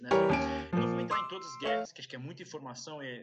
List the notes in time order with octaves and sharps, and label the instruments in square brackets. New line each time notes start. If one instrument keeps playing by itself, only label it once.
[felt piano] E3 G3 G4 A#4 C#5
D#2 C#4 D7
A#2 F3
C6 D6 E6
A3 C#5 F5